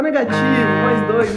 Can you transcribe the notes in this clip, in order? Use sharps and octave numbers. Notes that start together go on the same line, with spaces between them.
G#2 D#3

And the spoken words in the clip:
negativo, mais 2,